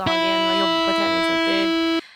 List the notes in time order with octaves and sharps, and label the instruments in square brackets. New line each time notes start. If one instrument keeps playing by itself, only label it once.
[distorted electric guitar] E4